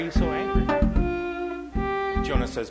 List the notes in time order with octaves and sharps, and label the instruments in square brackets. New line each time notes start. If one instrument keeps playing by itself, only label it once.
[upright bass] C4 [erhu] G4
[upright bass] C4
D4
D4
[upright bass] D4 [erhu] F4
[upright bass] C4 [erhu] G4
[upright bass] C4
C4